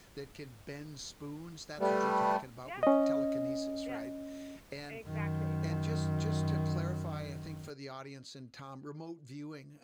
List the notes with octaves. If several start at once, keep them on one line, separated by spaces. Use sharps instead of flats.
G3 A3 B3
C#4 D#5
F#2 D#3